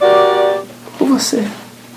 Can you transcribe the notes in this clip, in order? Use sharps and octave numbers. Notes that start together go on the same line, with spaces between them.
F#4 G4 A#4 D5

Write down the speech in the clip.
Por você.